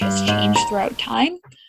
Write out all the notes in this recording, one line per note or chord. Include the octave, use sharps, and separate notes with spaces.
G2
G#2
A#5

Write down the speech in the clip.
has changed throughout time.